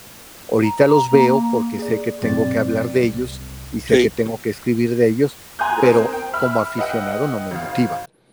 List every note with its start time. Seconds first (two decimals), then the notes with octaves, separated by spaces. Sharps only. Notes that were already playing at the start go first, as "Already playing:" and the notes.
0.63 A#5
1.11 A#3
1.79 G#4 D5
2.22 B1 G2 C4 D5 A6
3.02 C2
5.59 G#5 A#5 C6 D#6 F#6 G6
5.92 C4 A#4
6.13 G5
6.33 E5 B5 F6
6.78 B4 D#5 E5 F#5 G5
7.51 G#1 F5